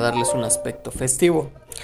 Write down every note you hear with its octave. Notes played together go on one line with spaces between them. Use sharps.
G#5
A#5
C5
D5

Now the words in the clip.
darles un aspecto festivo,